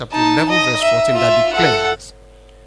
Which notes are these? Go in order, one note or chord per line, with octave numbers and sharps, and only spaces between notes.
D#4 A5
D#5
E5
F4 E5
A4 F#5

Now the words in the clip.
chapter 11, verse 14, that declares,